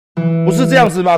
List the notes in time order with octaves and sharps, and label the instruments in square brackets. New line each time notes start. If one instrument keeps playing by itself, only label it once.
[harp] E3